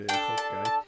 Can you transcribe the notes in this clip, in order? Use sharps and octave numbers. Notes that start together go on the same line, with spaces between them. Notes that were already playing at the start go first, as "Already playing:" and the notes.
D4 A4 G5
A5
A5